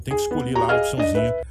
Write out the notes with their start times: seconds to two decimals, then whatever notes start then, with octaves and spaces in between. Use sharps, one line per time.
0.11 G#4
0.31 B3
0.55 F#4 G4 A#5
0.69 G#4 D#5 F5 F6
0.97 D4 D#5
1.15 B4 E5